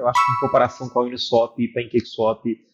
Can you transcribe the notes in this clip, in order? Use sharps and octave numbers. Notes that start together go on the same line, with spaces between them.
B5 C#6 E6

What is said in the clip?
Eu acho que em comparação com a Uniswap e PancakeSwap,